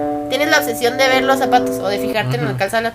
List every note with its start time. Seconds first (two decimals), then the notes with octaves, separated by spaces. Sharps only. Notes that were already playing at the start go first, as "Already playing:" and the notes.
Already playing: D4 A4 D5 F#5
1.09 C4 G4 B4 E5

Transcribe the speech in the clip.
tienes la obsesión de ver los zapatos o de fijarte en el calzado de las